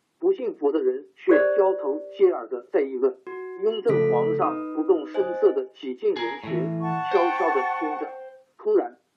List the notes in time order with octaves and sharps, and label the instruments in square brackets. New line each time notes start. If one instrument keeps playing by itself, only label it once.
[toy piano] G4 A#4 C5 D5
[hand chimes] F#4
[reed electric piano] C#3 F3 [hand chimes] A3 A4 B6
[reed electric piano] D#4 D#6 [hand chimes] B4
[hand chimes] C5 D#5 G#5
[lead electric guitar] G#4 A#4
A2 E3
[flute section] F#5 A5 C#6
[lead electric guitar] C5 G5